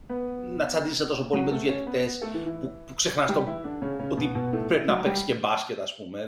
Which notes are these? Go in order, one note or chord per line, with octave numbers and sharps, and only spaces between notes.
B3 B4
F#3 F#4
A3 A4
C#4 C#5
B3 B4
A3 A4
E3 E4
E3 E4
G3 G4
E3 E4
D3 D4
C#3 C#4
C#3 C#4
B2 B3
B2 B3
A2 A3
E3 E4
F#3 F#4
G3 G4